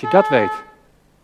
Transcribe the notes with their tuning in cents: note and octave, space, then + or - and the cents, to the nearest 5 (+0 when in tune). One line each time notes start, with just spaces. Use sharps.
A4 -35